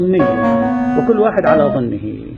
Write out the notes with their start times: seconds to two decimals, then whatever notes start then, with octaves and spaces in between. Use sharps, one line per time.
0.19 B3 C#5
0.41 A#3
0.62 B3
1.46 A#3 D#5
1.55 G#3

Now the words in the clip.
ظني. وكل واحد على ظنه.